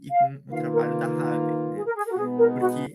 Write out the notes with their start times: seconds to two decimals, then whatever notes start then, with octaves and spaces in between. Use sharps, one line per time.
0.10 F5
0.51 D#3 A#3 F4 B4 F5
0.72 A#4
1.75 G#4
1.86 A#4
1.96 G#4
2.06 A#4
2.12 F#4
2.17 B2 G#3 B3 D#4 G#4
2.37 A#4
2.58 F#4